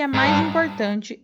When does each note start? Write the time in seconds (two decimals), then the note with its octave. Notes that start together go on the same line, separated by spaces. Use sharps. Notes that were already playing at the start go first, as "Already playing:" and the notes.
0.14 G#2
0.26 G2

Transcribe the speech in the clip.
é mais importante